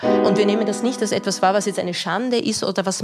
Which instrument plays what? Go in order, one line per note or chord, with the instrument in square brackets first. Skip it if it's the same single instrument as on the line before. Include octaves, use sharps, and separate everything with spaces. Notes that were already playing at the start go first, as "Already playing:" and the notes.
[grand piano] G#3 B3 D#4 F#4 G4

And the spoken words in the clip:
und wir nehmen das nicht als etwas wahr, was jetzt eine Schande ist oder was